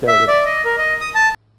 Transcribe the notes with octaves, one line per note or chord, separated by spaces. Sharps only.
E5
D5
D#5
A#4
D#5
D#6
A5